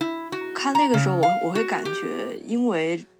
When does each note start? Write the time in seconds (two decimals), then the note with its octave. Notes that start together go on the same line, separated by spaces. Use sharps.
0.01 E4
0.32 F#4
0.75 A#5
0.94 C#3
1.23 F5
1.55 F#4
1.85 G4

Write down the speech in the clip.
看那个时候，我我会感觉，因为